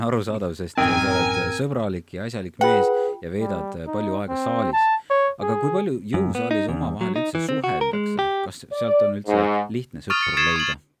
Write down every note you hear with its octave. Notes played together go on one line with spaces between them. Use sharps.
A1 F#2 A2 D#3 C4 A#4 G5 G#5
F4 G#4 B4 F#5 G5
G3
D#4
C4
A5
C#5
G#4
F#2
B3
D#4
E2
F#3
D#4
E3
C4
F#4
A#4
G#3
G4
D5
G#2
C#6 D#6 F6 A6 D#7 F7
A6 C#7
G#6 A6 C7 E7
C#6 F#7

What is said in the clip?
arusaadav, sest sa oled sõbralik ja asjalik mees ja veedad palju aega saalis. aga kui palju jõusaalis omavahel üldse suheldakse, kas sealt on üldse lihtne sõpru leida?